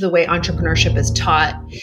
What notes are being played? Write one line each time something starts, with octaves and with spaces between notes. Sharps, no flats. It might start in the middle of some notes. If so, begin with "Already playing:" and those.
A1 D#2